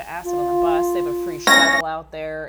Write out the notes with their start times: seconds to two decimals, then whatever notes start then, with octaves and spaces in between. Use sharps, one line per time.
0.24 F4
1.47 C#4 A#6